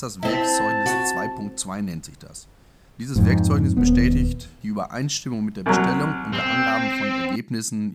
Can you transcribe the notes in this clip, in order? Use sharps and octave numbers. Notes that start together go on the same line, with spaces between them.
C4 E4 A5
F#4
F2 G#2
D#1 B3
C2 F#3
C4